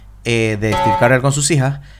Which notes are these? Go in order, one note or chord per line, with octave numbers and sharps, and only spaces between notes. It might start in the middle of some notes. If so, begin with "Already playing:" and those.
F#3 C#4 A5